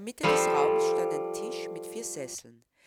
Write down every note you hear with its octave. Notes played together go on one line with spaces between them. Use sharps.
F3 G3 A4 C5